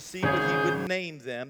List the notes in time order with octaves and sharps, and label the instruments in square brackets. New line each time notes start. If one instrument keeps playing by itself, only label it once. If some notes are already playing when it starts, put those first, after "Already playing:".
[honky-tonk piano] G#1 C#5 [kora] C#3 [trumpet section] G#4 [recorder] G6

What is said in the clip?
see what he would name them.